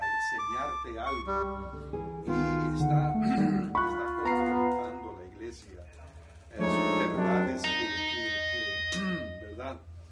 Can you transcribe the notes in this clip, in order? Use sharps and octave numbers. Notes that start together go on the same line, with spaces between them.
A5
D6
C#6
G3
D3
E3 G#4
D#3 B3 F4 G#4
D3 F#5
A3
D3 D#3 G3 D#4
F4 B5 C#6 F#6
B3 A#5 C7
F3 G#3 A3 D4 D#4 C#5
F#2 C3 D4
D#5 A#5